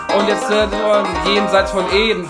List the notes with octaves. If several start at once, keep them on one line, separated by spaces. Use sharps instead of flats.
D#3 A3 E4 G#4
C#4 E4
C4 D#4
C4
C#4
C4 D#4
C#3 E3 A3 C#4
E4 G#4
D#4 F#4
C#4 E4
C4 D#4
C3 F#3 A3